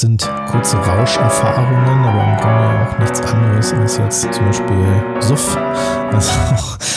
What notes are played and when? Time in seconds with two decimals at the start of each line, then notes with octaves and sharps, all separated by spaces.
0.22 C#2 D5
0.53 C#3 E3 G3
0.72 D5
0.83 C#2 C#5
0.99 E5
1.14 C#3 E3 G3 D5
1.30 C#5
1.45 F#1 C#5
1.66 B5
1.76 F#2 C#3 G3
1.86 A#5
2.07 F#1 G5
2.20 F#5
2.28 E5
2.37 F#2 C#3 G3 D5
2.48 C#5
2.68 E1 C#5
3.00 E2 B2 F#3
3.30 E1
3.62 E2 B2 F#3
3.92 B1
4.23 A#2 F#3
4.54 B1
4.85 A#2 F#3
5.15 E2 C#5
5.36 D5
5.47 C#3 G3
5.57 E5
5.77 E2 C#5
6.08 C#3 G3
6.29 F#5
6.38 E5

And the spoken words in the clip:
sind kurze Rauscherfahrungen, aber im Grunde auch nichts anderes als jetzt zum Beispiel Suff. Also auch